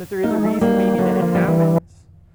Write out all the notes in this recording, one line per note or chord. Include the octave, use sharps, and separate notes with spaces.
A#3 D#4
A3
G#3
A3
G3 A#3
D3 F#3
F3
G3
E3